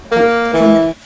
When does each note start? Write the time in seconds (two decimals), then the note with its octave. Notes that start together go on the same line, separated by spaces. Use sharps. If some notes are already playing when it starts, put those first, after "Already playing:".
0.12 A#3
0.53 E3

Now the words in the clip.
ここんな、